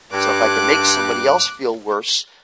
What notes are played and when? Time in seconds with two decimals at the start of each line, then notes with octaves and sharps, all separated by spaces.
0.12 G2 D6 F#6